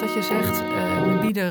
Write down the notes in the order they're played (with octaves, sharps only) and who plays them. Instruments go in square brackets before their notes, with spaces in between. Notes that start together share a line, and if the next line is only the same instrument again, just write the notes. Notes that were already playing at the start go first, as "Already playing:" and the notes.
Already playing: [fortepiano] F#3 A#3 [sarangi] D#4
[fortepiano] D#3 F#3 A#3
C#2 C3 D#3 F#3